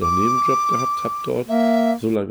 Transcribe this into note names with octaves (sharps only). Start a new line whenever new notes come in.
D6
A#3 E5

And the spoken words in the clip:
noch Nebenjob gehabt habe dort. So lange